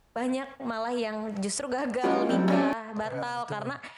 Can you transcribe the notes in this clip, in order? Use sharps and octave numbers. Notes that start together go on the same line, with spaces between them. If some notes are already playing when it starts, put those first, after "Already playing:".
G#3 A#3 C#4 F4 G4
A2 F#3 G3 C4
C#4 C#5 D5 G#5